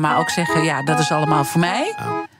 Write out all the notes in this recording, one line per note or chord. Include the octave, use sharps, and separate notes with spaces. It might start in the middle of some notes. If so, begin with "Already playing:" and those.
B3 B5
A#5
G#5
A#5
E4 G#4
B3 G#5
E4 G#4
B3
E4 G#4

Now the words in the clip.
Maar ook zeggen, ja, dat is allemaal voor mij. Ja.